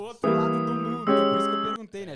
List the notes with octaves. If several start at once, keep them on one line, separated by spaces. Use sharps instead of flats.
E3 G3 A#3 D#6
G#3 C#4 G4 C#5 E6
E6